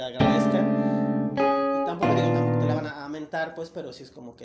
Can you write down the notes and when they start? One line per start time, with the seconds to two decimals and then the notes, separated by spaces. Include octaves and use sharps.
0.20 C#3 G#3 A3 C4 D4 G4
1.37 C#4 G#4
2.03 A#2 D#3 B3 D4 F4